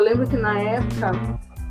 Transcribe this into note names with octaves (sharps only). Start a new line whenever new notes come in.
A#2 G3
G3
A#2
A#2 G#3
A3
G#3
A#2 A3